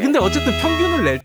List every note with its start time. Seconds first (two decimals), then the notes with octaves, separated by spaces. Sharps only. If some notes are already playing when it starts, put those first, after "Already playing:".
0.20 E2 G#4 E5
0.67 C#6 A#6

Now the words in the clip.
근데 어쨌든 평균을 낼